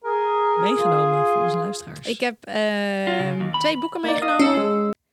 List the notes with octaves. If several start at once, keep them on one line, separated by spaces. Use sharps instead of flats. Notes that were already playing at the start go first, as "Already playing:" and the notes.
G#4 A#4
F4
F4
C#3
D#2
B5
A#3 D#4 D5
D#5 F5 D#6
C#4 A5 E6 C7
G#3 E6